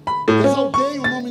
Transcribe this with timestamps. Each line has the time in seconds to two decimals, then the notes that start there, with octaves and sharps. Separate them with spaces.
0.07 B5
0.28 A2
0.44 C#4
0.74 C#6
1.04 A6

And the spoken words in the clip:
exaltei o nome